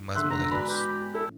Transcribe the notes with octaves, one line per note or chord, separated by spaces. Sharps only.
D3 E5 C6 F#6
D3 A#5
G#3 F#4 B4 D5 B5
G4
E4 A4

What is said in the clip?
más modelos